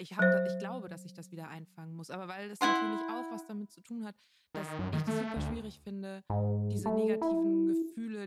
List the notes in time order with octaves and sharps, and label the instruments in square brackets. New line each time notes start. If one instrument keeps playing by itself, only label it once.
[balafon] F#3 C5
[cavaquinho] E4 F4 F#5 C6
[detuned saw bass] D#3
F#2
D#3
A3
D2
[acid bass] G#2
A3
E4